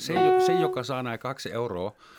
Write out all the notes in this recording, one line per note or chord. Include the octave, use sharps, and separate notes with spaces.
F#4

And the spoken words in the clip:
Se, se, joka saa nämä kaksi euroa,